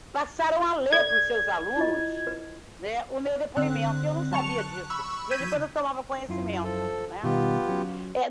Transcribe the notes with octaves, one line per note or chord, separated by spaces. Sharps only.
A4 D5 G#6
E4 F4 D#5
B4
D3 C4 F#6
F#3 A5 C#6 C#7 F7
F#6
B5 C#6 E6
E6 G6 G#6 B6 D#7
F#2 E4 F4
F3 A4
B2 D#3 G3 B3 F4 G4
F#3 C#4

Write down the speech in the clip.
passaram a ler para os seus alunos né, o meu depoimento, e eu não sabia disso. De vez em quando eu hum. tomava conhecimento. Né? É,